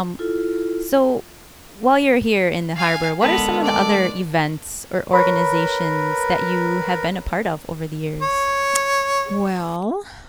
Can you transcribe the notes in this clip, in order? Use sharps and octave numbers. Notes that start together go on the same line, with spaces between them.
E4 F4 A4
F5 G#5
D3 D#3 G#3 B3 A4 B4
D5
A#4 B4 C#5 B5
C#5